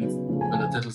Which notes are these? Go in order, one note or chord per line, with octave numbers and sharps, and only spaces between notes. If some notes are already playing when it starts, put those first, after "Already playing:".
Already playing: C#3 F#3 B3 D#4
C#3 F3 A3 C#4
G#5
G#5